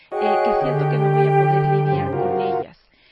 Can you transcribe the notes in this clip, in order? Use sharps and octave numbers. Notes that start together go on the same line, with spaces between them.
F#4 G#4 C#5 D#5 G5 F#6
D3 G4 G5
G2 C#3 C5
F4 F#4 A#4